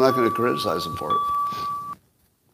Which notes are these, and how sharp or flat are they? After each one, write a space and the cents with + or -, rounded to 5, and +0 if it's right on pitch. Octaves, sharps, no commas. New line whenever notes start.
D6 -35
D6 -30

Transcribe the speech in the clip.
not going to criticize them for it.